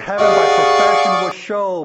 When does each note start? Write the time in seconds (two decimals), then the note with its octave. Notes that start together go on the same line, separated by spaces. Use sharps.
0.19 G4 G#4 D5 D#5 F5 F#5 C#6 D#6